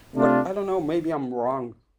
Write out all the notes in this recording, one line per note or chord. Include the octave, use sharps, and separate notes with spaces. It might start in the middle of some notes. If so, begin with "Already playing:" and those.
C3 A3 D4 F4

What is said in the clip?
But i don't know maybe i'm wrong